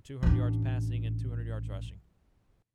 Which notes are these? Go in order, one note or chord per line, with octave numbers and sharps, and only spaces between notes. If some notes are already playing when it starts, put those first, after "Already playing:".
A1 D4